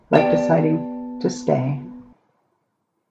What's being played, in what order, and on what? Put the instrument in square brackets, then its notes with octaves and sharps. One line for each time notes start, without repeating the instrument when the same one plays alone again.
[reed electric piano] B3 A5 [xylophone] G4 D5 G5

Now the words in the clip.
like deciding to stay.